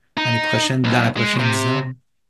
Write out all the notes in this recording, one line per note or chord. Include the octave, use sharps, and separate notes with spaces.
D#4
B1
G#3
C3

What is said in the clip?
dans les prochaines, dans la prochaine dix ans. hein.